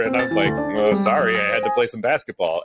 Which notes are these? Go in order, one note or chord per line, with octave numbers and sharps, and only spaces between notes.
C4
A6
E3
D2
D4
G#4
G3
D#6
F#3
A#6
C5
G#5